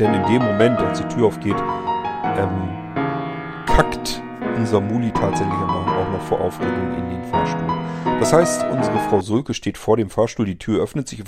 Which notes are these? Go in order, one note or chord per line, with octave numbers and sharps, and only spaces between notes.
C#3 F#3 A#3 D#4 G#5
A#5
D#5
E5
F#2 E3 A#3 D#4 D#6
F#2 C#3 F#3 A#3 C#6
B5
A#5
G#5
G#2 E3 A#3 F#5
D#2 C#3 E3
B2 A#3 D#4 A#5
A#2 G#3 B3
E2 D#3 F#3 B5
G#5
C#6
B5
D#2 D#3 F#3 A#3 B5
A#2 F#3 B3
E2 C#3 E3 G#3 B3 A#5
B5
B2 F#3 B3 D#4 A#5
E5
D#5
E5
D#2 D#3 G#3 D#4
G#5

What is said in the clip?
Denn in dem Moment, als die Tür aufgeht, ähm, kackt unser Muli tatsächlich auch noch vor Aufregung in den Fahrstuhl. Das heißt, unsere Frau Sulke steht vor dem Fahrstuhl, die Tür öffnet sich.